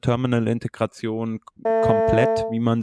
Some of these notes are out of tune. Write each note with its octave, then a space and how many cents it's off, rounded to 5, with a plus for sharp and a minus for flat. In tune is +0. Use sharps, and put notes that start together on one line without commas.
A3 +30